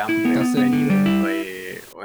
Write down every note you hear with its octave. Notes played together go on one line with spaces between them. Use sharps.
E4
B3
B3
B3
D3
G3
E4